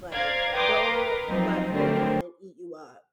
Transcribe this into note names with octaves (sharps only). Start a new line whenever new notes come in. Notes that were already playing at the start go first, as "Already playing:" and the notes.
C5 D5 F5 A#5 G#6
B4 G5 A#5 C6 D6 D#6
A#4 B4
F3 F#3 C4 D#4
D3 F#3 A3 C4 A#4